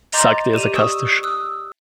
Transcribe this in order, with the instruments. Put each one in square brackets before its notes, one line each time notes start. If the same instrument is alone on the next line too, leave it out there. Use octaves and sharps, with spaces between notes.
[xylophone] D#5 A#5 C6 D6 G6 A6
G4 D5 D#7 F7
C#6 D#6 E6 E7
D#6 E6 F#6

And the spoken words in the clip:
Sagt er sarkastisch.